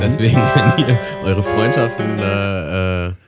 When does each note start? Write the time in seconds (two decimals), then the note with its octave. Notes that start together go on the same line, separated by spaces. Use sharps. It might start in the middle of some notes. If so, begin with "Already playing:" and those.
Already playing: F#3 G#3
0.34 G3 G4 C5 E5
0.62 F#3
0.82 G#3
0.90 G3
1.45 F4 G#4 C#5
1.99 F#3 G#3
2.18 F#3 G#3